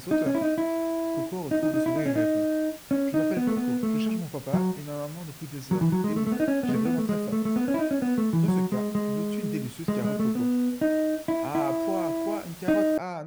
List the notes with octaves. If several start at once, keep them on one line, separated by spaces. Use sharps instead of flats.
D#4
C#4
E4
D#4
E4
D#4
D#4
D#4
E4
D#4
C#4
D#4
C#4
D#4
B3
A3
B3
A3
F#3
F#3
E3
F#3
G#3
A3
A3
B3
D#4
C#4
B3
G#3
A3
B3
A3
G#3
A3
A3
B3
C#4
E4
D#4
C#4
B3
A3
E3
F#3
G#3
G#3
G#3
G#3
A3
B3
D#4
E4
E4
D#4